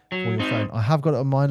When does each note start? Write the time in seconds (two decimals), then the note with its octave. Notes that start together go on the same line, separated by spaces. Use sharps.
0.12 F#3
0.40 C4 D#4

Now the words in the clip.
for your phone. I have got it on mine.